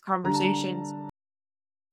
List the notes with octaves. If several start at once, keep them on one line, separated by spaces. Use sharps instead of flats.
D3 G3 D4 A#5
A5
A#5